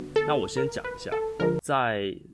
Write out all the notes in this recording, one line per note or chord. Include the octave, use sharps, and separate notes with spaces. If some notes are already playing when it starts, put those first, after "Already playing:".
Already playing: D3 F#3 B3
A4
A#4
B4
A4
D3 F3 G#3 A#4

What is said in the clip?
那我先讲一下，在